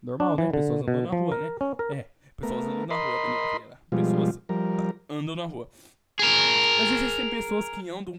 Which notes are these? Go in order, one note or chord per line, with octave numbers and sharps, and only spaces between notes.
D4
E3
D3
B2
F3
A#4
C#4
A#4
A3 B3 A#4
A#4 D#5 B5 C6
B2 F3 G3 G#3 F4
F3 G3 A#4
G#4 A#4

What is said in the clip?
Normal, né? Pessoas andando na rua, né? É, pessoas andando na rua, Daniel Vieira. Pessoas andam na rua. Mas existem pessoas que andam